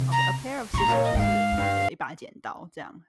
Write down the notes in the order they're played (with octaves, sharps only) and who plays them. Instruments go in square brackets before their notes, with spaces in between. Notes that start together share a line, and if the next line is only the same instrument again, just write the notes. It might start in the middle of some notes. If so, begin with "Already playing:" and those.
Already playing: [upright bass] C3
[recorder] A#5
[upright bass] A#2 [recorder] C#6
[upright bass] G#2 [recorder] A#5
[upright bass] A#2 [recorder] C#5
[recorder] D#5
[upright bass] G#2 [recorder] G5
[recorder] F5
[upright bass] F2
G2